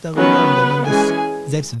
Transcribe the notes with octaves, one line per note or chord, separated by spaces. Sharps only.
D#3 F#3 B3 C#4 B4
E3 G#3 C#4 G#4 G#5